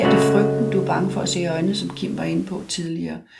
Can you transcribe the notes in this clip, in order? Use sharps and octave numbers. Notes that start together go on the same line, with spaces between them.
C#3 F#3 G#3 A3 F#4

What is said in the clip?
er det frygten, du er bange for at se i øjnene, som Kim var inde på tidligere.